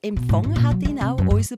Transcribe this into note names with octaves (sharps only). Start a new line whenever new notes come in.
B2
G#2
G#1
A#2
F#3
G#3
C3
F#2
G2